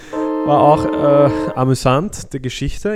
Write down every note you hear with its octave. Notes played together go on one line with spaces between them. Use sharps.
D#4 A4 C5